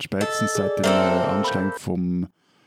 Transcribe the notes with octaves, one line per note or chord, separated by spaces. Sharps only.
A4 D#5
G#4 D5
A#3 C4 A4 E5
B5 G6